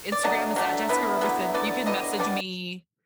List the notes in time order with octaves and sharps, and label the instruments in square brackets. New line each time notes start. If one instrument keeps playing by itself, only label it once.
[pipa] D5
F#3 A3 D4 D#5
F#3 A3 D4
D3 F#3 B3 E4
D3 F#3 B3 E4
D3 F#3 B3 E4 D5
D3 F#3 B3 E4 D#5
G3 B3 D4 D5